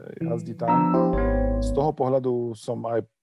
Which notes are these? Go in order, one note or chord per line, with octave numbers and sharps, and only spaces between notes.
E3
F3 B3 D4 A#5 E6
E4 G4 C5
G#1 B3 C#5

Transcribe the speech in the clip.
jazdí tam. Z toho pohľadu som aj